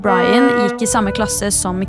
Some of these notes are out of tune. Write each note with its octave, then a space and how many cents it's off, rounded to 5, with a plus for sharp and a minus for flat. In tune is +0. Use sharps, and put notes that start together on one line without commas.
B3 -35
B4 +5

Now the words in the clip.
Brian gikk i samme klasse som